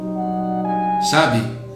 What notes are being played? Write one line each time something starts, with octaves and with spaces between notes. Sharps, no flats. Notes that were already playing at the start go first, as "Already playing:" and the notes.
Already playing: F#3 D#4
F#5
G#5